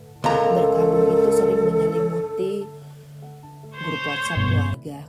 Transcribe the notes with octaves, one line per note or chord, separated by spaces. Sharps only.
C#2 A4 A#4 A#5
C5 C#5
G2 B2